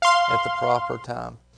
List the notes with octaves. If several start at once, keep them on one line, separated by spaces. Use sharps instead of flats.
F5 C6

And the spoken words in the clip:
at the proper time.